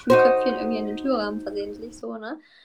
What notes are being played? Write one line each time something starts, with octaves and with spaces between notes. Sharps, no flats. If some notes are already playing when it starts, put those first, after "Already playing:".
D#4 F#4 C5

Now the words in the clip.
dem Köpfchen irgendwie an den Türrahmen versehentlich so, ne?